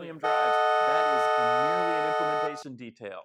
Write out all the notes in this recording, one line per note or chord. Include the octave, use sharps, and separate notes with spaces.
A4 D#5 F#5